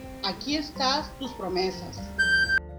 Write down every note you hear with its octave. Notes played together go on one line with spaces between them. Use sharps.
G6